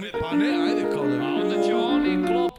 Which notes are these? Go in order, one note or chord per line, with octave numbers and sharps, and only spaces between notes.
A#4
D4
F4
G#3
A#4
D4
F4
G#3
F4
A#3
D4
F#3
F4